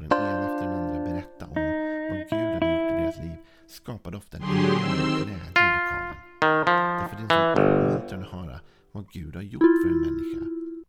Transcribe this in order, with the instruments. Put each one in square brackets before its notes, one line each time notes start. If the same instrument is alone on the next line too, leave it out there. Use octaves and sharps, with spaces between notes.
[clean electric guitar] D4 F4 C5
[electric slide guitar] D#4
E4
E4
[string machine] D3 F#3 G4 G#4 C6
D#3 C4 C6 E6
[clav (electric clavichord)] F4
D#3
F3
E3
G1
[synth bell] E4 F4